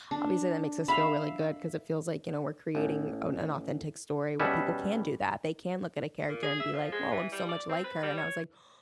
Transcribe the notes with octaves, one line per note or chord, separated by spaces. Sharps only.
D4
E5 F5 B5
A1
B2 G3 C#4 B4 E5
A#2
G#4
E5
F3
G#3
E3
G3
D5
C4
B4
G3
C#5